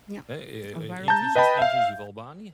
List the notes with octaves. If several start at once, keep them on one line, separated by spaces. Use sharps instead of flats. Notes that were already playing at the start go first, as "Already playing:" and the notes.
A5 A#5 G6
B4 D#5 G5 A5 B5
E5 F5